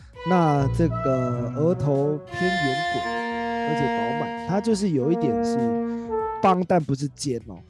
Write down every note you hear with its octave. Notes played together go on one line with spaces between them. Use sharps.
B4
A#1
E5
B2
F#3
F4 A6
A#3
A#3
A4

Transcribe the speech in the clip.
那这个额头偏圆滚，而且饱满，它就是有一点是方，但不是尖哦。